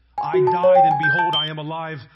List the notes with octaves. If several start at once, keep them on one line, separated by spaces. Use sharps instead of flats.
G#5
F#4
A5
C#5
G5
G#5
G6
A5
G7